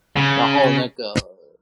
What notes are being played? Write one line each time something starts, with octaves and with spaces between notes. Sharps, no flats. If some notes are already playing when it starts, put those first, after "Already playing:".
C#3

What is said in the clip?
然后那个